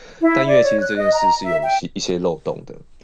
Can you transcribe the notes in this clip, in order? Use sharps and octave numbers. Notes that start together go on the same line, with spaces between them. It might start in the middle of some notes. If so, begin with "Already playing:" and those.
E4
D5
C#5
F#6
D#5
A#5
E5
G5